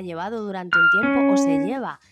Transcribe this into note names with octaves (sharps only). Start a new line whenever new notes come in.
F6
C#4